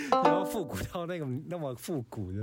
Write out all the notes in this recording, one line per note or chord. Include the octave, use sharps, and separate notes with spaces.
C4
B3 D4